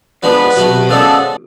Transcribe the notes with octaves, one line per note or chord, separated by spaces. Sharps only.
F3 G#3 B3 D4 B4
B2 F#3 A3
C#3 F3 G#3 B3 D4 A4